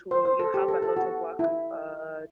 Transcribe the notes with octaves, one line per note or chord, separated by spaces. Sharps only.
C5
C5
A4
G4
A4
A4
F#4
E4